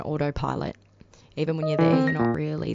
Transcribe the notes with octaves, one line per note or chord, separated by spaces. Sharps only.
D#5
E3
C4
A#6
A#2